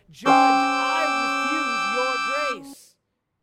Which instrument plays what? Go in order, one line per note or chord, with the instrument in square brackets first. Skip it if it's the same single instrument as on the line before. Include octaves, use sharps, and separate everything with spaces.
[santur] C#4 C5 G5 [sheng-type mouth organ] D6 E6 G6